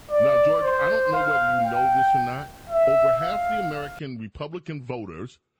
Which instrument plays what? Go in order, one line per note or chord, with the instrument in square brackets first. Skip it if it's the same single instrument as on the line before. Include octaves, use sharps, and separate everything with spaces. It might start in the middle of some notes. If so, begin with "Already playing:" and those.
[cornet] D5
C5
F5
G5
E5
F5